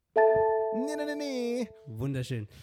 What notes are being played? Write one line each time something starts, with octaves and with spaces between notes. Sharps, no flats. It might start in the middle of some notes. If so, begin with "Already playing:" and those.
A4 E5 A5 A6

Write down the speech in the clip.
Nee, nee, nee, nee. Wunderschön.